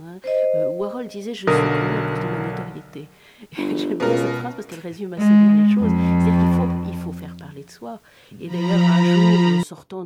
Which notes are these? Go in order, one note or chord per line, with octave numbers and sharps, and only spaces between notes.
C5 D#5
B1 D3 F#3 A#4 D#6
G1
C#2 B2 A#4
G#3
F2
F3 A#5 B5